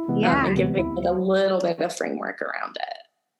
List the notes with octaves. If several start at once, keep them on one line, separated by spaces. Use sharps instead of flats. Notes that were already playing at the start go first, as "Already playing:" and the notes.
Already playing: E4
C3 E3 G#3 B3
D2
C3 E3 G#3 B3
D2 E4